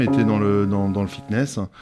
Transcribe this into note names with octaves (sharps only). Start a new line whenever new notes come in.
C#3